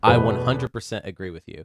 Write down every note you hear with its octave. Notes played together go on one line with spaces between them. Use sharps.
E2 B2 A3 B4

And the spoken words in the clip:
I 100% agree with you.